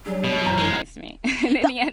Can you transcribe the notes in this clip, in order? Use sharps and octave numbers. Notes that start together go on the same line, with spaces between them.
F#3 G3 D4 G#4
B2 D#5 B5
F#2 E3 C5 A#5 F6
G#3